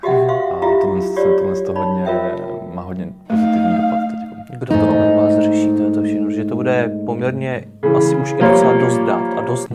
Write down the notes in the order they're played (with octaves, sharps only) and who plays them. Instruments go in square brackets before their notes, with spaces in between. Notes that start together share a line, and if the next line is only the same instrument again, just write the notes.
[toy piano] F#4 G4 D#5 E5 F#5 G5
C5 E5 F5 C6 C#6
E4 F4 G4 E5 F5 A#5
F4 G4 C#5 D5
D#4 C#5 B5
F4 A#4 E5 G5
[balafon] A3 [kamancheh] D#4 F5
[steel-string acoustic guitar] G#2 A3 D#4
[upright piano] C#3 E3
F3 G3 A#3 F4 C#5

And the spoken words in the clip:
Mm-hmm. A tohle, tohle to hodně, má hodně pozitivní dopad teď. Kdo to ale u vás řeší, to je to všechno, že to bude poměrně asi už i docela dost dat a dost mm-hmm.